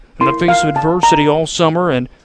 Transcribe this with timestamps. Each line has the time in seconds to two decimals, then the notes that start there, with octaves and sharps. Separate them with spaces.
0.21 E4 A#4 C6
0.48 F5
0.76 A5
1.03 A#5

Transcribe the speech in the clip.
in the face of adversity all summer, and